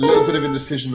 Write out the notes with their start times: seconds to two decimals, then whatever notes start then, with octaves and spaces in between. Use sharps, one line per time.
0.03 A#4
0.09 G#4
0.15 A4